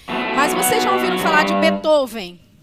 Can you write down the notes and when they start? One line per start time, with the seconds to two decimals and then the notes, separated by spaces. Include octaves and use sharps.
0.09 B2 A3
0.24 B2
0.40 F#3
0.56 F#3 B3
0.71 B2
0.86 B2
1.02 F#3 F#4
1.17 G2
1.25 G4
1.33 G2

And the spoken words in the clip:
Mas vocês já ouviram falar de Beethoven?